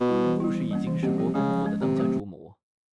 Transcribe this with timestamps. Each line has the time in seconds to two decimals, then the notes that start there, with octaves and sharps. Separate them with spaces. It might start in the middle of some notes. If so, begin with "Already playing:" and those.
Already playing: B2
0.08 G3 B3 E4
0.24 E3
0.40 G3 B3 E4
0.55 E3
0.71 G3 A#3 C#4
0.87 E3
1.03 C3 G3 A#3 C#4
1.18 C3 F3
1.34 C#3 G#3 C#4
1.50 F3
1.66 G#3 C#4
1.81 C3 D#3
1.97 F#3 A3